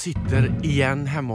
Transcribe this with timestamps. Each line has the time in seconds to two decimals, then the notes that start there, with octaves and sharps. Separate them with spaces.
0.15 F3
0.25 F#2
0.35 A#2
0.44 F#3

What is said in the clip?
sitter igen hemma